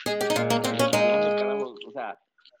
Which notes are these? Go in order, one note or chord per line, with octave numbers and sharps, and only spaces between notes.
G#3 G#4
G4
D#4
A#2 F4
A#3
A#2 C4
C#4
G#3 D#4